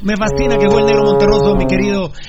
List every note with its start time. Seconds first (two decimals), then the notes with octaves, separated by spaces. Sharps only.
0.22 C#3
1.53 C3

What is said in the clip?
Me fascina que juegue el negro Monterroso, mi querido